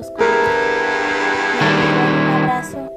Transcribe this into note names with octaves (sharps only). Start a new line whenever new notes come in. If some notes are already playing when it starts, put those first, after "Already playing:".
E2 G2 E4 G#4 A#4
D#3 G3 A6